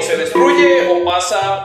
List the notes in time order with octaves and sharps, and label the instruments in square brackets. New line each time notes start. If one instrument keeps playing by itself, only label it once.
[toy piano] B4
F4 B5
F4
C#5